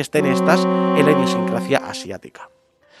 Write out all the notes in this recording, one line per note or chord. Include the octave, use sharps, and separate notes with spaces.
F#3 C4